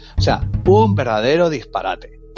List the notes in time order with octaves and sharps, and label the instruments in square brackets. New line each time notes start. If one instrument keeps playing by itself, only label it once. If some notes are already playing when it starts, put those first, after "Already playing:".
[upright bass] G2
D3
G2
G#2
G#2